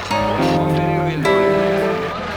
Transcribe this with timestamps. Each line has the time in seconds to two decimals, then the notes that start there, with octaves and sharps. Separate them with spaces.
0.11 G#2 D#4 C#5 D5
0.38 F2 D#3 F3 C4 F4 G4
1.25 G#2 G3 E4 G4 A5
1.82 A4